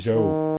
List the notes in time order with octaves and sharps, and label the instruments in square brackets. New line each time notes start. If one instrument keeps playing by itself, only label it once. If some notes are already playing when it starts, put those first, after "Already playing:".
[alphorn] D#3